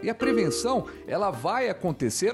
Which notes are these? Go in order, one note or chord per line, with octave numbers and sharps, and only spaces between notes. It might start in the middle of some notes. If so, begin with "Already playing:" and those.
D4 D#4 F4 A#4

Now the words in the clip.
E a prevenção, ela vai acontecer,